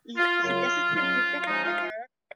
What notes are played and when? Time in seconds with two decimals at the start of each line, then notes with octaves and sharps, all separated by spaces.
0.17 F4
0.42 F#2 C#3 F#3 F4
0.95 G#2 F#3 C#4 F4
1.40 F4
1.47 C3 F3 G#3 C#4 D#4
1.64 F4